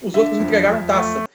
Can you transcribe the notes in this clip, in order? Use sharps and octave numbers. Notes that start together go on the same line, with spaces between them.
D3 E5
F2
F2
A3